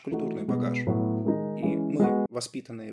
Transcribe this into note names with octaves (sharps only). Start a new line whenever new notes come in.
E3 A3 D#4 F#4
B2 G#3 B3
A2 F#3 B3 F#4
D#3 G#3 D#4
E3 G#3 C#4
G#3 B3 F#4